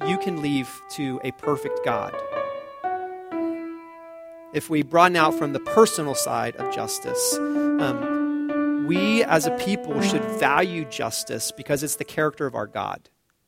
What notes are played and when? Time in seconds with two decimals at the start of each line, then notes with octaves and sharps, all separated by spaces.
0.01 G4
1.43 A4
1.66 B4
1.90 D5
2.14 C#5
2.32 D5
2.36 C#5
2.84 F#4
3.32 E4
5.19 E4
5.67 D5
6.13 D5
6.60 G4
7.07 B4
7.32 D4
7.55 D4
7.79 C#4
8.02 D4
8.49 D4
8.95 C#4
9.43 B3
9.91 A3
9.99 G3
10.09 A3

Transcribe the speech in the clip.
you can leave to a perfect God. If we broaden out from the personal side of justice, um, we as a people should value justice because it's the character of our God.